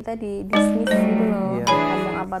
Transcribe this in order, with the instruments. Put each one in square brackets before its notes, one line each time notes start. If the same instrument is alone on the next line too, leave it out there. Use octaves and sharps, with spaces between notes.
[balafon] G#3 D#4 D5
[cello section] F#3 G3 A3 [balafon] C5 D#5
[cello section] E3 D4 G#4 [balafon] C#5 G#5 B5